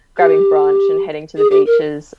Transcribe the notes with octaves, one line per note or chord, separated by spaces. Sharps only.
G4
G#4
G4
A#4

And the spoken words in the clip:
grabbing brunch, and heading to the beaches.